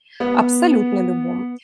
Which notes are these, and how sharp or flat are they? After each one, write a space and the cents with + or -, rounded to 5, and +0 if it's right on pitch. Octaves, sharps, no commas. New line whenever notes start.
B3 -10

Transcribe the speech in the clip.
Абсолютно любом.